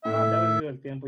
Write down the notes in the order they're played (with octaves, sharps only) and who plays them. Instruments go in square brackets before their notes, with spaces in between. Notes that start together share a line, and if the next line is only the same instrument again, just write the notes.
[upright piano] A2 [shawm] E5